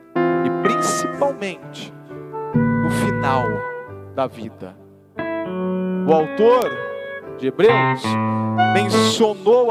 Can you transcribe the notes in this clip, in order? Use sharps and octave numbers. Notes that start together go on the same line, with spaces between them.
E3 C4 F4
D#5
A4
A1 D3 A#3 B4
E4
F#3
C#4
C#5
C3 C4
A2
F#5
A3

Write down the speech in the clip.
e principalmente no final da vida. O autor de Hebreus mencionou